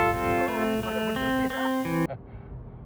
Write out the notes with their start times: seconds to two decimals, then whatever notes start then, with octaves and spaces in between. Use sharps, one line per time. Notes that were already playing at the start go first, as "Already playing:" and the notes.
Already playing: G3 F4 A4
0.14 C4
0.48 A3
0.83 A3
1.16 C4
1.50 C4
1.85 E3